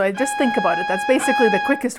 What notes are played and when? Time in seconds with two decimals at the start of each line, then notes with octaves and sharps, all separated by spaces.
0.16 G#5
1.19 G#5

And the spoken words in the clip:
I just think about it. That's basically the quickest